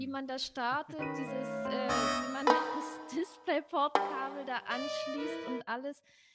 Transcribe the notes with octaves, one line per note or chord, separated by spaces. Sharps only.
D#3 C#4 B4 D#5 B5 D#7
A3 C#5 F5
C4
D2 B3 D#5 E5 C#6 A6
D#4 B4
G3
D5 D#5
E4 A#4 B4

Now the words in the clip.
wie man das startet, dieses, äh, wie man das DisplayPort-Kabel da anschließt und alles.